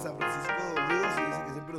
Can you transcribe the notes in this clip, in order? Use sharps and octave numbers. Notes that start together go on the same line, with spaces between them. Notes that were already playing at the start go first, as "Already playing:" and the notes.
Already playing: G#1 G#2
D#3 F4 G#4
C5
G3 G4 A#4
C#3 F4 G#4
G4 A#4
D#2 F4 G#4
D#4 G4
D#2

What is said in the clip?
San Francisco de Ríos y dice que siempre lo